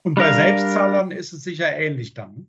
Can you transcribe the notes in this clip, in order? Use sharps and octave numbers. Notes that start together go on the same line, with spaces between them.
G3 D4 A#4 F5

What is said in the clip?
Und bei Selbstzahlern ist es sicher ähnlich dann.